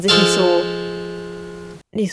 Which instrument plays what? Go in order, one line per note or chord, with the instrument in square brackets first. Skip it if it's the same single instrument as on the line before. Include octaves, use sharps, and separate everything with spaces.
[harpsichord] F3 G#3 A4 F5